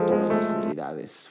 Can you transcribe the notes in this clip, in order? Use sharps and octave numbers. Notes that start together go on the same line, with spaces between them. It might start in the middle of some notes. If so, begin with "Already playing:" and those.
Already playing: F3 G#3 A4 C5
G#3
A3